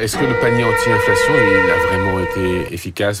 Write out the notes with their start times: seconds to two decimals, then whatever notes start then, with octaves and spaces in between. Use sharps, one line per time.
0.13 A#4 B4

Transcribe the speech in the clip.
Est-ce que le panier anti-inflation, il a vraiment été efficace?